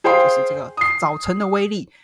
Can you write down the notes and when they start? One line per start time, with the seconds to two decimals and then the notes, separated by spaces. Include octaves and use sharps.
0.04 G#4 C5 F5 G5 C6
0.77 D#6 C7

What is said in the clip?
就是这个早晨的威力。